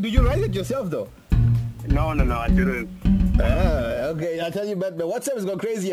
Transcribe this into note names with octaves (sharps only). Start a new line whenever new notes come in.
B2
A#2
B2
D3
F#3
G3
F#3
B3
C#4
B3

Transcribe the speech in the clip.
Did you write it yourself though? no, no, no, I didn't. Ah, okay, I'll tell you, but but WhatsApp has gone crazy.